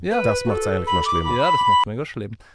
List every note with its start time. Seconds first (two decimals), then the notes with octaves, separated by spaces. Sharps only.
0.11 B4
0.45 F#4
0.50 A4
0.87 B5
1.06 D6
1.24 B5
1.43 B5